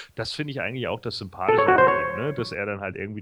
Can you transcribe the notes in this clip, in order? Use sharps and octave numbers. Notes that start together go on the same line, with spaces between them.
A4
C#5
F#4
C5
C#5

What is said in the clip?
das finde ich eigentlich auch das Sympathische an ihm, ne, dass er dann halt irgendwie